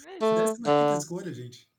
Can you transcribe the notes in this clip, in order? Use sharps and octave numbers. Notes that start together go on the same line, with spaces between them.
A3
D3